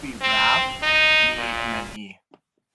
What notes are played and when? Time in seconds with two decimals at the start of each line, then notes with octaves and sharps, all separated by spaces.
0.21 C4
0.83 D#4
1.38 A#2